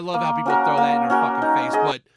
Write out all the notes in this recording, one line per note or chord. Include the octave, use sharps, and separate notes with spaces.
A#3
C#4 F#4 A#4
A#3
C#4 F#4 A#4
D#4
G#4 D#5